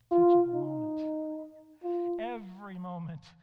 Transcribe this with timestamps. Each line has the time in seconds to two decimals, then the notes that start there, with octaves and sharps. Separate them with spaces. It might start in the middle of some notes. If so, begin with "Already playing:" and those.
0.11 F4
0.54 D#4
1.83 F4